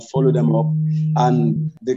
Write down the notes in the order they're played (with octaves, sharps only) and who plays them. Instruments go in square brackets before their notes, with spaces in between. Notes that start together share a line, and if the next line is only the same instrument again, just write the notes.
[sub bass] D#3
D#3